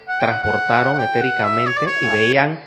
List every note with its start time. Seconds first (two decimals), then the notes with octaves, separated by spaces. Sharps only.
0.08 F#5
0.20 G5
0.31 F#5
0.43 F#5
0.93 F#5
0.99 G5
1.21 F#5
1.44 E5
1.67 C#5
1.77 D5
1.87 C#5